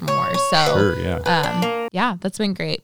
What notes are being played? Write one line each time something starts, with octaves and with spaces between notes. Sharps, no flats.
C#5
C#5
B4
B4
D4
A#3